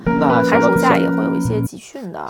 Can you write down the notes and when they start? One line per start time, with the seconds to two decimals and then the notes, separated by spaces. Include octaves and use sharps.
0.06 F3 A#3 C#4 A#4
0.30 B4
0.53 A#4
0.75 F3 A#3 C#4
1.45 A#2 F3 A#3 C#4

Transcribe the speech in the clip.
那小乐寒暑假也会有一些集训的。